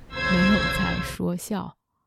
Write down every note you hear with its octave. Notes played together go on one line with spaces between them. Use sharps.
B1 E2 C#3 C5 E6 G#6